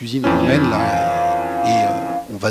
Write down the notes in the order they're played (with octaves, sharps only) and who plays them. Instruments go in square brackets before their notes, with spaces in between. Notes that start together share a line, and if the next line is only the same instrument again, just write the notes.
[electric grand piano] F2 E3 C#4
[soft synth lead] F5